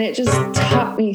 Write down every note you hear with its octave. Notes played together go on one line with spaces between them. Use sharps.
C#3
C3
C#3
C3
C#3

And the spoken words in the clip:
it just taught me